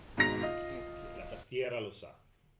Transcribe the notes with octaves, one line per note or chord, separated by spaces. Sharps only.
G#1 G#2 B2 A#5 A#6 F7
F4 D#5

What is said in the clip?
Ok. La tastiera lo sa.